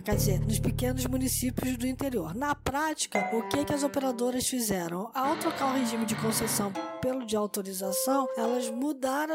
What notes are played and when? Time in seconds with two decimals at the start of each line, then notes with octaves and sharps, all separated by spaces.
0.12 D1 C3
3.15 G3 F#5
5.25 G#3 D#4 G4 A4
5.42 F4 B4 C5 D5 E5 F5
5.61 A#3 D4
6.10 G#2 D3 G#3 A#3
6.29 A#2 C#3 G3 A#3 B3
6.75 F3 E4 G#5
7.81 C5
8.44 C#5 G#5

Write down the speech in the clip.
quer dizer, nos pequenos municípios do interior. Na prática, o que, que as operadoras fizeram? Ao trocar o regime de concessão pelo de autorização, elas mudaram